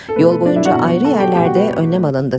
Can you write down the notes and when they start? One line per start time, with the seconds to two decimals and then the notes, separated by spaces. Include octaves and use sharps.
0.09 A4
0.16 B2 A3 B4
0.31 A4
0.46 D4 D5
0.56 E4 E5
0.65 F#4 F#5
0.75 B2 F#3 B3
1.04 A4 A5
1.19 G4 G5
1.34 B2 F#3 A3 G4 G5
1.44 F#4 F#5
1.55 B4
1.94 A3